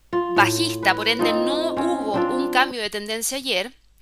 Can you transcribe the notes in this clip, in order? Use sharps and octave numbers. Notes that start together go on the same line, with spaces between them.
F4
A2
B4
C4 D#4 F4
C4 C#4
C4 D4 F4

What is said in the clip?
bajista, por ende no hubo un cambio de tendencia ayer